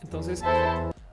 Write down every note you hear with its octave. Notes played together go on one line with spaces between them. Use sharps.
E2
E2 E4 A4 C5 E5 A5